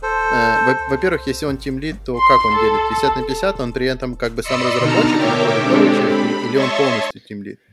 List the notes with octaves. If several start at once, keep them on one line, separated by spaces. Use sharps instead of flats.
A4 C5
C6
A4
D5 D#5 B5 C6 E6 C#7
B2 D3 D#4 A5 A#5 F6
A#4 C#5 E5 G5 D6
G#3 C4 D4 G4 A4
B5
C#5 D#5 E5 A5 C6 C#6